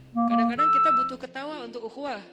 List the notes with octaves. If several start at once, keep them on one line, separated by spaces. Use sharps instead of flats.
A#3
A#3
E6